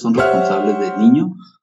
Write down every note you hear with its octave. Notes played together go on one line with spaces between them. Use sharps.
G4 C5 C#5 E5 F#5 F6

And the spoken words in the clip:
son responsables del niño.